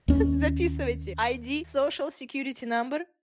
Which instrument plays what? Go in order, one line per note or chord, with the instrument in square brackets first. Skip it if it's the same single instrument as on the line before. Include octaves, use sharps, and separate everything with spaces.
[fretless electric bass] D#2 C#4